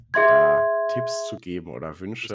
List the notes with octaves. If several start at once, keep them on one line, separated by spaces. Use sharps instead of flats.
G#4 E5 C6 G#6